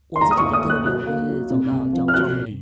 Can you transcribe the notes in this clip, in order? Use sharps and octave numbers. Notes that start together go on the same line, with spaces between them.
C6
D#2 A#5
D#6
C#6
D#2
D#6
D#2
F#6
F#3 F#6
A#3
F#3
C3
C2
F3
F6
F#3 F#6